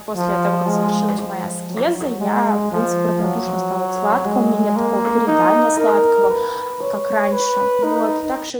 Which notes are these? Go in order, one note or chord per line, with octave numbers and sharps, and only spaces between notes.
F3
G#3
F3
F#3
G#3
F3
F#3
G#3
A#3
D#4
A#4
B4
C#5
B4
D#4